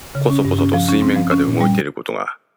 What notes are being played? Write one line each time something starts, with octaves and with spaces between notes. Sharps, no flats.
C#3
C#4
G2
C#4
F3
C#4
C4
F3
C#4
A#2
G3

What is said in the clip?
こそこそと水面下で動いていることが